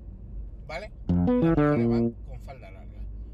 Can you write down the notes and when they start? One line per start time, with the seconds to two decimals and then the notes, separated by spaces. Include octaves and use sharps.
1.09 F2
1.27 B3
1.42 E3
1.57 D3
1.76 A#2